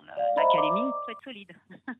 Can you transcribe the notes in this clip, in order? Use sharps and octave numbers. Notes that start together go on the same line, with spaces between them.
D5 F5
C5 D#5 E5 A#5 B5
D5 D6